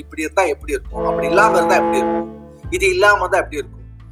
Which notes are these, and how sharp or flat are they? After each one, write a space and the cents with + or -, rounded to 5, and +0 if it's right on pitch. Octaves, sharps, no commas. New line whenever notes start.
E3 +40 A3 +0